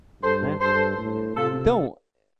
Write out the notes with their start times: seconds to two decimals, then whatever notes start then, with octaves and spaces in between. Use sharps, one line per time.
0.23 G2 A4 C5
0.60 G2 A4 C5
0.98 A2
1.37 C3 F4 A4